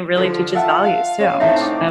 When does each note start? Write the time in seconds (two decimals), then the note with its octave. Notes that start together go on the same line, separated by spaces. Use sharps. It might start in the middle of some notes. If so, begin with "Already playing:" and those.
0.17 D3 F3
0.55 F4 E5 F#5 A5
0.83 F5
1.20 C#4
1.40 A2 C4 D#4 A4 E5
1.60 D6